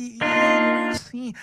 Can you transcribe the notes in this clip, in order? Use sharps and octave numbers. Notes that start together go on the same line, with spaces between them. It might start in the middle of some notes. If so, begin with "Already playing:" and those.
A#3 D4 D#4 F4